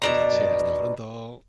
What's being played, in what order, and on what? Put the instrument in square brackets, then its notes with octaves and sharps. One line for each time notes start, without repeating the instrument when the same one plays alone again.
[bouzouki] B2 D4 A#5